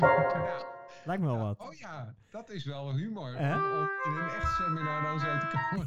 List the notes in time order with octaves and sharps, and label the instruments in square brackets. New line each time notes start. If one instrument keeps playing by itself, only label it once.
[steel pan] C5 C#5 F5 A#5
[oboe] G4
C5
E4
E6
C4
E4
A#5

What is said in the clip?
Ja. Lijkt me wel wat. Oh ja, dat is wel humor. Om, om, in een echt seminar dan zo te komen.